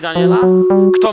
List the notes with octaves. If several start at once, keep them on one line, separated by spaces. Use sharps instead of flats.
F3 F#4
F#3
G3